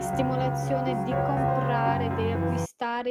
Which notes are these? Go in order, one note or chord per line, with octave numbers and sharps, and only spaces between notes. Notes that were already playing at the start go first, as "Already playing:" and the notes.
Already playing: C#2 C#3 F#3
C#2
C#2
C#3
F#3
C#2 C#5
C#2
C5
C#3
F#2
F#2
E3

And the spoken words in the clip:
stimolazione di comprare, di acquistare